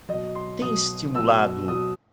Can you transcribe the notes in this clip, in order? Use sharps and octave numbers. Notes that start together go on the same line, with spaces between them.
B2 F#3 D#5
C6
B2 F#3 D#6
B2 F#3 E6
B2 F#3 D#6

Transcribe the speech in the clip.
Tem estimulado